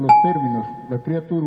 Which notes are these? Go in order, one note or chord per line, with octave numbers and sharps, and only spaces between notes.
G#5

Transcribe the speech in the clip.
los términos, la criatura